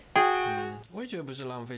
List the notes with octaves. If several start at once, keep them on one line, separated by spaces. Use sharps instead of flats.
F#4 G#4 G5